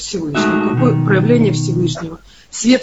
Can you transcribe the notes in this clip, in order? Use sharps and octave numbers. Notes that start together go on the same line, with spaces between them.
G#3 A3 D#4 F#4 E5
B2 D#3